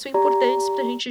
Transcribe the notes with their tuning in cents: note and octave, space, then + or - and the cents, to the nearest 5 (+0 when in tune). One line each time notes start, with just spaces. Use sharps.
G4 +0 D5 -25 A#5 +0